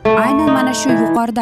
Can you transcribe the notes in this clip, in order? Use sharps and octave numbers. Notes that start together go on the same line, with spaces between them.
A3
D#4
E3